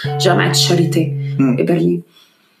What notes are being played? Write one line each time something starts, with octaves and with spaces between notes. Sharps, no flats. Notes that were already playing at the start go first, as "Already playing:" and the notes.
C#3 A4 C#5 F#5